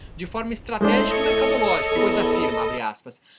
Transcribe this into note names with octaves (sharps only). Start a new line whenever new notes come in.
A2 G#3 D4 A4 C5 D#5
C#5 C#7
E2 B5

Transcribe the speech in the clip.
de forma estratégica e mercadológica, pois afirma, abre aspas,